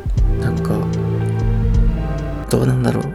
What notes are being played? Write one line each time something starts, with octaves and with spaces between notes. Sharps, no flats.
A2 E3 G4
A4
A2 E3 A#4
A#4
F2 D3 E5